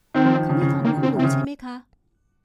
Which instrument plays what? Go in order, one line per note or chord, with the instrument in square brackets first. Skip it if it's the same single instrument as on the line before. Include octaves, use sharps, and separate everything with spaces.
[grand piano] D#3 [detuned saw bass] C4
[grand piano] F3
D#3
C#3
C#3
C#3
[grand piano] D#3 [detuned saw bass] A#3
[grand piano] C#3
[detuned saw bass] C4
[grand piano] C#3
C3
[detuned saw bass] C4
[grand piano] C#3